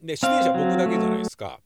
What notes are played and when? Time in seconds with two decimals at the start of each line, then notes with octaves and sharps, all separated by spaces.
0.23 C4 F5
0.54 F#3
0.86 A3